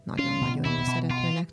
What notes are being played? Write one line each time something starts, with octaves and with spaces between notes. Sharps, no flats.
C#4 F4
B2
B2 E4
B2
B2 F4